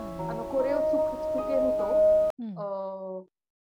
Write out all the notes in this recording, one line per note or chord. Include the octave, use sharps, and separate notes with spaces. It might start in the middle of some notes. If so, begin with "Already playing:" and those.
Already playing: C#4 E4 C#5 E5
F#3
D#4
D#4
G#3 D#5
G#3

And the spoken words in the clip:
あの、これをつくつけると、うんあ